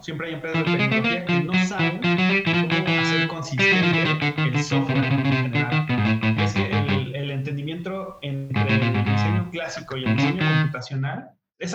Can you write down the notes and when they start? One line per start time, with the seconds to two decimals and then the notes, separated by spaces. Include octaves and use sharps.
0.54 E3
0.67 F3
0.79 G#3
0.91 A3
1.04 A#3
1.29 F3
1.54 F#3
1.79 E3
2.04 F3
2.18 F#3
2.29 G3
2.47 E3
2.54 F3
2.72 E3
2.87 E3
3.59 G3
3.72 F#3
3.83 F3
3.93 E3
4.05 D#3
4.22 D3
4.38 D#3
4.55 D3
4.72 C#3
4.89 C3
4.95 C#3
5.03 C3
5.11 C#3
5.18 C3
5.25 C#3
5.32 C3
5.55 D3
5.72 D#3
5.89 B2
5.98 G#2
6.05 A2
6.23 A2
6.38 G#2
6.56 G2
6.73 G#2
6.89 G2
8.56 G#2
8.69 A2
8.82 A#2
8.94 G#2
9.06 G#2
10.06 A2
10.18 C#3
10.23 D3
10.41 D#3